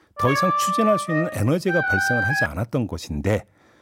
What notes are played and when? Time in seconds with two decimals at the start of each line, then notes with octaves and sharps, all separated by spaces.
0.18 D5
0.27 C#5
0.36 D5
1.08 D#5
1.69 G5
1.83 F#5
1.97 G5
2.30 G#5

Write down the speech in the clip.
더 이상 추진할 수 있는 에너지가 발생을 하지 않았던 것인데